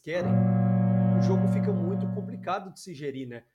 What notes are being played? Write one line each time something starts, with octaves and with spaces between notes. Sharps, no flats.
A#2 F#3